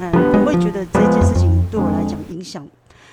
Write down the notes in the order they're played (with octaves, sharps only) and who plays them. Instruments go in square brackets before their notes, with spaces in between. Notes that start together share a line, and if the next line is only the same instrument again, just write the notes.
[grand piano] D3 G3 B3 [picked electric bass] F3
[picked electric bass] G#3
F3
[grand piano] F3 G#3 B3 [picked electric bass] G3
[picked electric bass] F2
F2
[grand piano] F2 D3 G#3